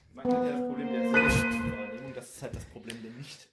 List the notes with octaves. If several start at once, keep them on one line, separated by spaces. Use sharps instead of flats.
B3
A#3 C5
F#6 B6 D#7